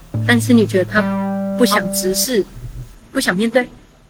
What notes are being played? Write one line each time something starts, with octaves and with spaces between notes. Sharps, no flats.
A2 D4
G3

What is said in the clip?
但是你觉得他不想直视，不想面对？